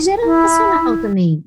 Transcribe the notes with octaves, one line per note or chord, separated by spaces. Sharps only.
E4